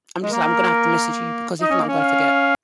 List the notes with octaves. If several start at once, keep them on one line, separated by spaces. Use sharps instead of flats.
G#3
A#3 A#4
D#4 D#5
C#4
A#3
C#4
F5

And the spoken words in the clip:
I'm just like, I'm gonna have to message you because if not, I'm gonna forget.